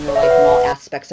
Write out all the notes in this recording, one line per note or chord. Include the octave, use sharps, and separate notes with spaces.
C#5
E5
B4
F#5